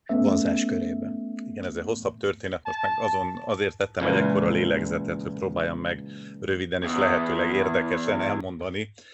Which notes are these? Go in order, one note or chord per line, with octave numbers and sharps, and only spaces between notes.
A3 B3 C#4 E5
A5
C#2 A#2 E3
E2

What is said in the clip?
vonzás körébe. Igen, ez egy hosszabb történet, most meg azon azért tettem egy ekkora lélegzetet, hogy próbáljam meg röviden és lehetőleg érdekesen elmondani,